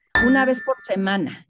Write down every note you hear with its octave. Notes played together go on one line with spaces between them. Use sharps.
A6